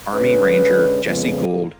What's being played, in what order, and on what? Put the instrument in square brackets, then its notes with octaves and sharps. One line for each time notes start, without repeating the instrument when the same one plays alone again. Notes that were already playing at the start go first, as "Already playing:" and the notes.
[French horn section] D3 G#3 C#4 B4
F2 C#3 F3 G#3 B3 B4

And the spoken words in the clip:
Army Ranger Jesse Gould,